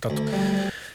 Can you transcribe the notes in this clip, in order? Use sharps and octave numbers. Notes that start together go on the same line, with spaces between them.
D2
G3